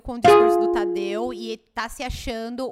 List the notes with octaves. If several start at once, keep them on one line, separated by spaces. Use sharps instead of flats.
F4 G#4